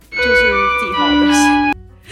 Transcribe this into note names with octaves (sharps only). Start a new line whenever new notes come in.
B4 C#7
D6
D4 B5
G#5